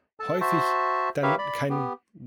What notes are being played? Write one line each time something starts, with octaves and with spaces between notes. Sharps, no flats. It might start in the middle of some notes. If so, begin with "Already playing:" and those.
A4 A5
F#4 C5 E5 A5
G4 A#4 B4 C#5 E5 F5
D5 B5
B3 G4